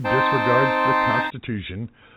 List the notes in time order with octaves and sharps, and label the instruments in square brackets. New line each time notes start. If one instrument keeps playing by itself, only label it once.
[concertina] C4 D#4 C5 G5 A5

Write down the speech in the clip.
disregards the Constitution,